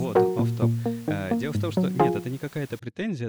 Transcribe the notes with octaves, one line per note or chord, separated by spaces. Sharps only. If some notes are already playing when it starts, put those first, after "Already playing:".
Already playing: F3
F#3 F#4 A#4
A#2
A#2
A#3
D#3
A#3
G#2
F#3
F3 F4 G#4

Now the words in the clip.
вот он, офф-топ. Э, дело в том, что нет, это не какая-то претензия,